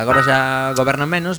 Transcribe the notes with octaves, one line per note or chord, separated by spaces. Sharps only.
D#6 E6 F#6 A#6